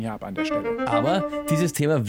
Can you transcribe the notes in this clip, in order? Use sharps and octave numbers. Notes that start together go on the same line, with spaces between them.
D#4
D4
A#3
C4
D4
D#4
D4
D4
D4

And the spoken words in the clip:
hier ab an der Stelle. Aber dieses Thema